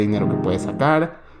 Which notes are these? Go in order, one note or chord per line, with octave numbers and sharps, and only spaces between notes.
G#2 C3 D#3 F3 G#3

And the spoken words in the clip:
dinero que puedes sacar